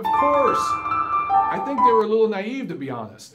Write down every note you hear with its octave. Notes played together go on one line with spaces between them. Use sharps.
A5
D6
C6
D6
E6
D6
D6
E6
D6
G5
A5
B5